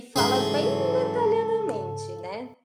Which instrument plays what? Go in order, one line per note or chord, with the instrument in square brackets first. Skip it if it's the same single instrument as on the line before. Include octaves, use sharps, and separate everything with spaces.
[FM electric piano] G#2 C#3 [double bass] E3 F#3 [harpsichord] G#4 E5 C6 [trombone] A4